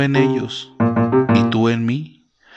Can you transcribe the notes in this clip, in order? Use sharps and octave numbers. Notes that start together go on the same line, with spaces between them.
C3
A#2
A#2
C3
A#2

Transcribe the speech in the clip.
en ellos y tú en mí,